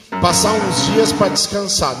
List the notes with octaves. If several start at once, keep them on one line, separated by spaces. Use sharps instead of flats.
F#2
F#2
G2
B2
C#3
D3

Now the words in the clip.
passar uns dias para descansar.